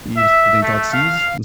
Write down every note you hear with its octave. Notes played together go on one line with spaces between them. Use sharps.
E5
A3
F5